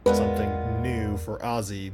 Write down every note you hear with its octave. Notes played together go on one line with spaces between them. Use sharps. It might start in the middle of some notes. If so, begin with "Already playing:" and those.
E2 G#3 B3 F4 A#4 B4 D5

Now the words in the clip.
something new for Ozzy.